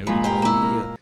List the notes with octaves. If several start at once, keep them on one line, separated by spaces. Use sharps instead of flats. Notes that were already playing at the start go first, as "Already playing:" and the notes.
A#2 F3 G#3 B5
F4 G4 A#4
A#3 E4
A#4